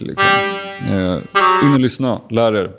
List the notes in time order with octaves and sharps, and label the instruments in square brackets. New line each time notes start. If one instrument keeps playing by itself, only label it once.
[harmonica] G3
G3
F#3